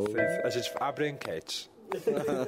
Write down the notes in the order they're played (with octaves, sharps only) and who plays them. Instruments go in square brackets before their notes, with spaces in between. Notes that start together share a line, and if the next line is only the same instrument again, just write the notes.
[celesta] B4 C#5 D#5 E5 G6 B6